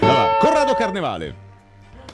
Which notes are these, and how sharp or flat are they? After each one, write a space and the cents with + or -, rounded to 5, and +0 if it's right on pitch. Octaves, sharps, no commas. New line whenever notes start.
A4 +30 C#5 +0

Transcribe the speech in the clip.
Allora, Corrado Carnevale.